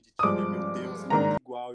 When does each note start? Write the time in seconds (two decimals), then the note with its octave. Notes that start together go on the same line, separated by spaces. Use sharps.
0.19 D#6
0.23 G2 F3 G#3 D6
1.10 G#2 D#3 A#3 D4 A#5